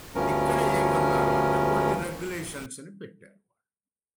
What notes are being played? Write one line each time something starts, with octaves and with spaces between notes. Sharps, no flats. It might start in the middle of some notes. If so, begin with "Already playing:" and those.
D2 G2 F3 B3 C#4 A#4